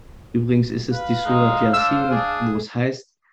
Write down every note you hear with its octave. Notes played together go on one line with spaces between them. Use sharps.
B4 F5
G#3 D#4
D4 C5 E6
D4 G#4